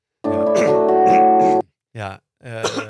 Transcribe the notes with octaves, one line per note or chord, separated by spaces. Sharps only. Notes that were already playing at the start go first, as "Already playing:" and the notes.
A2 D4
E4
F#3 A3 F#4
F#4
A2